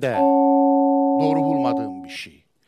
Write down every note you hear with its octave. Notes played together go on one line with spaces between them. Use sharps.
C#4 C#5 F#5 A5